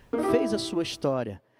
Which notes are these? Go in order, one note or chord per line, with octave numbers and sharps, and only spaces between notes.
A#3
D#4
G4
E4